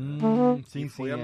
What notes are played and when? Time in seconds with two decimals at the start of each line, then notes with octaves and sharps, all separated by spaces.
0.22 A3
0.37 B3